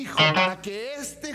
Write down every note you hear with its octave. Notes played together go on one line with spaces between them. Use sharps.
D#3
F#3